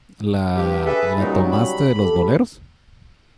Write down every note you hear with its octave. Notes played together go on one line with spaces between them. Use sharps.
G2 G4
G#4 A4 B4 E5
A#2 C#3 F#3 G3 D#4
B5
F2 G4 A4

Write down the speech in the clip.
la, la tomaste de los boleros.